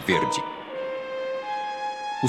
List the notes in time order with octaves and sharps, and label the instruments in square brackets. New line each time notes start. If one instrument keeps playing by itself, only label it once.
[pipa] D#3 B4 A#5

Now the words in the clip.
verde. O